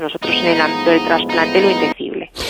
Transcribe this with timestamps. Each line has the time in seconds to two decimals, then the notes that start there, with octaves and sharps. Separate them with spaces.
0.22 A2 F3 G#3 B3 D#4 E4
1.29 D#4